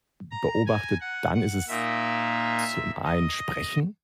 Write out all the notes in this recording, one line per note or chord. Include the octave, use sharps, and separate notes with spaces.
A#5
G#5
F#5
F#5
A#2 A#3 D#4 E5
D#5